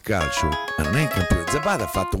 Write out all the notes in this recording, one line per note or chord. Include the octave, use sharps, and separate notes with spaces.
C#5 F5
E4
G#4
C#5
C#5 D#5
E5
G#4 D#5
E5
G#4 D#5
C#5
F4 E5
F4
F4
F4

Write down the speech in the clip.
calcio, ma non è un campione. Zapata ha fatto